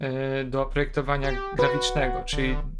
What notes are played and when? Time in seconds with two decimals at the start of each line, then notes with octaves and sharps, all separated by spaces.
1.24 G4
1.59 F#4 B4
2.33 D3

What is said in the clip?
do projektowania graficznego, czyli